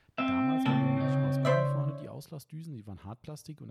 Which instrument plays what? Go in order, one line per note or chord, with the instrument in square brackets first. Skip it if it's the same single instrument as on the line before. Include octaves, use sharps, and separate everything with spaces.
[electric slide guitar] C4 [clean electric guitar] E5
[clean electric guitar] A2 C#3 A#3 [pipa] A4 [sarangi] C#5
[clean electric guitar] C#3 D#4
[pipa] C5 D5 E5